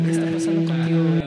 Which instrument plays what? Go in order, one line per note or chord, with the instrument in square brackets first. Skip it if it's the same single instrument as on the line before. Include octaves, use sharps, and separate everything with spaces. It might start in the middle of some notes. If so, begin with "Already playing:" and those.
Already playing: [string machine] E3